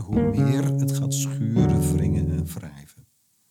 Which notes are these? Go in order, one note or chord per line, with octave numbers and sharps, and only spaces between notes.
D1 D#2 A#3
C#3
E2 D3 F#3